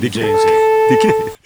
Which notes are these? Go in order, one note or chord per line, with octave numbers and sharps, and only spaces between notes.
A4